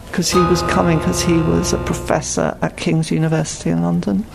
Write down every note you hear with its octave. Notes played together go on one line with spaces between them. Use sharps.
B1 E2 F3 B4 G#5 D#6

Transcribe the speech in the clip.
because he was coming because he was a professor at King's University in London.